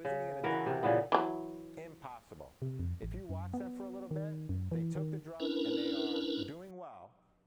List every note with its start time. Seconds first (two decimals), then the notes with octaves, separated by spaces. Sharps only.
0.05 C#3
0.44 E3 F#4 A#4 B4
0.66 C3
0.83 A#2 C#3 E3 B3
1.12 E3 F#3
2.62 C3
2.79 F2
3.03 A1
3.29 F#2
3.54 B3
4.11 D#3
4.49 F#2
4.72 E3
4.95 D#3
5.40 C#4 D4 E4 A#4 B4